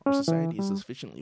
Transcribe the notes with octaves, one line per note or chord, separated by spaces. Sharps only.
C#4
E3
G3